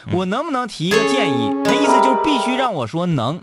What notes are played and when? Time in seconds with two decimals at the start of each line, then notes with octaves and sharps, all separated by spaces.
0.91 C#4 G#4 A4 C#5
1.65 G#3 B4
1.84 G3 A3 A#4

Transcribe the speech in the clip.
我能不能提一个建议？那意思就是必须让我说能。